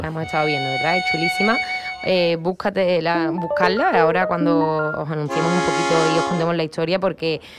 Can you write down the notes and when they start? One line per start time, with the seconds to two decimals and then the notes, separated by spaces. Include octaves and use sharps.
0.24 F#5 C#7
3.15 E4
3.38 A5
3.51 D5
3.63 A4
3.77 F6
3.94 A#4
4.22 D#5
4.41 D4
4.61 A#5
4.79 F6
5.28 C#4 F4 G#4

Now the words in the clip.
La hemos estado viendo, ¿verdad? Es chulísima. Eh, la, buscarla ahora cuando os anunciemos un poquito y os contemos la historia, porque